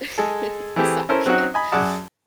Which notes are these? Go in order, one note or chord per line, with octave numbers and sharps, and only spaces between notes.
G#3 G#4 A4
E3 A3 C4 G4 G#4
C#4 E4 A4 A#4 C5
F#3 C4 C#4 D#4 F#4 F#5
D#5 G#5 B5
F#2 G#4 D5 F#5 A5 D#6